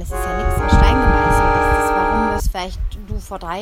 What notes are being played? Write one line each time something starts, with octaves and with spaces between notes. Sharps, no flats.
F4 F#4 G#4 C#5 F#5
D4 D#4 G#4 A#4 G5 G#5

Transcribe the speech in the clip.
Es ist ja nichts in Stein gemeißelt, dass das Warum, was vielleicht du vor drei